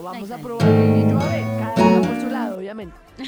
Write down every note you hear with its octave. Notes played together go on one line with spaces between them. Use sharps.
G#2 D#3 G3 A3
A2 B3 C#5
F#3 A3 B3 F#4 G#5 A#5
A#3 D4